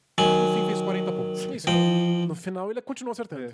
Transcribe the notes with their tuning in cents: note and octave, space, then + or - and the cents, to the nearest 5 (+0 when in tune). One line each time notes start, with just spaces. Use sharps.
D#3 -5 F#3 +0 G#5 +10
F3 -10 D#5 -20 G5 +0